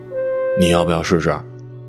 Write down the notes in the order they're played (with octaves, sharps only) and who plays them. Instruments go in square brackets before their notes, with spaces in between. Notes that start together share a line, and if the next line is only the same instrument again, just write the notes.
[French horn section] C5